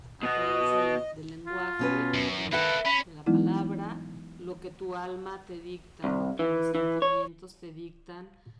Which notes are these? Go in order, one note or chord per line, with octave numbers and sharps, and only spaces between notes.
B2 B3 D#5 D#6
F4
B2 C#4 B4
F#2
A#3 A4 B4 E5 F#5
C#4 B5
E3 F#3 G#3 B3 D#4 E4
C2
E3
E3
C#5